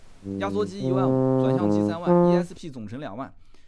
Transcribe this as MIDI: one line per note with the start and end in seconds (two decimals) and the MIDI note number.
0.25 0.66 43
0.81 1.58 48
1.60 1.89 44
2.06 2.38 53